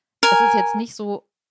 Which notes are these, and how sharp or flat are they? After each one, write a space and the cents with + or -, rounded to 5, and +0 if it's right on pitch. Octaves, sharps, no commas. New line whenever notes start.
A#4 +0 G#5 +0